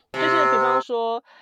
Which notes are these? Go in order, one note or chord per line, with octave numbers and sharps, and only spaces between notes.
C3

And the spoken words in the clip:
就是比方说